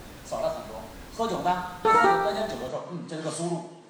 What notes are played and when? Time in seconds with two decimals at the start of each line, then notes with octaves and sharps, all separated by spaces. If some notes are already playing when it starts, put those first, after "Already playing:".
1.85 A4
1.95 A#4
2.04 G4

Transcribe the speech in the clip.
少了很多？喝酒呢，一喝酒端点酒的时候，嗯，这是个输入，